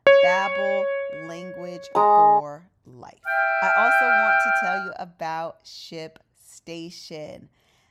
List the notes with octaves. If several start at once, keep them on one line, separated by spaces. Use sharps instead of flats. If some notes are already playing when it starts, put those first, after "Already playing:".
C#5
G#3 A#5
E5 G5 F6